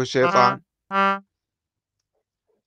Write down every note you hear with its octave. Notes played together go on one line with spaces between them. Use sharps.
F3
G3
G3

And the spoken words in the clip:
الشيطان.